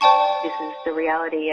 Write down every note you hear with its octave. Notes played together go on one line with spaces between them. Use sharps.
C5 D5 G5 A5 C#6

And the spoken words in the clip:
this is the reality.